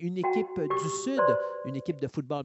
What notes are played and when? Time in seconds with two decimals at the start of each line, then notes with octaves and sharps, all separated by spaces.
0.24 F#4 F#5 G5
0.70 G4 D6
1.17 B4 C5 D5 C6